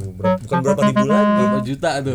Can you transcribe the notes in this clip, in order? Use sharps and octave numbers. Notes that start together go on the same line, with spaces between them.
F#3
F3
G3
G#3
G#3
G#3